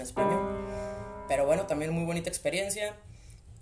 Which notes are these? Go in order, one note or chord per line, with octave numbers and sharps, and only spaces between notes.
C3 G3 G#3